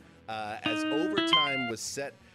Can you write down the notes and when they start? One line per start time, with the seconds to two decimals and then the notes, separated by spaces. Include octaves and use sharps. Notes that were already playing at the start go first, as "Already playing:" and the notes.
0.66 D#4
1.18 E4
1.33 C6
1.47 F5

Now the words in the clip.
uh, as overtime was set